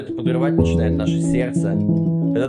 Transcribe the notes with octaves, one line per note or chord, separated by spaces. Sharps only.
E4
E3
E4
E2
E3
C#4
E3
C#4
C#4
E3
G#2
E3
E3
C#4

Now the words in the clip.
это подрывать начинает наше сердце. Это